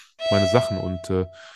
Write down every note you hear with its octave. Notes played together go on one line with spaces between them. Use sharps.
E5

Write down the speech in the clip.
meine Sachen und äh,